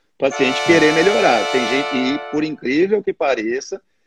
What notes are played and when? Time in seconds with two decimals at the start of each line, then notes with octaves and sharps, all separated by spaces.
0.32 F4 A4 D5 E5 F#5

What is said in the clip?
paciente querer melhorar. Tem gente, e por incrível que pareça,